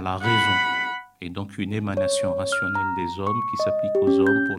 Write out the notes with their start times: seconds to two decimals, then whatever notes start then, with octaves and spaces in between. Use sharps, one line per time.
0.23 F#5 B5
1.97 C#5
2.52 F6
2.75 A#5
3.27 C#6
3.60 D#5
3.95 G4
4.07 C#4
4.27 G6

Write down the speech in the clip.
la raison et donc une émanation rationnelle des hommes qui s'applique aux hommes pour